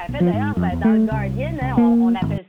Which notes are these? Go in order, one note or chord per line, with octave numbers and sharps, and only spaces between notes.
B1
F3
G#2
F2
E2
A3
C2
C2
A#3
G#1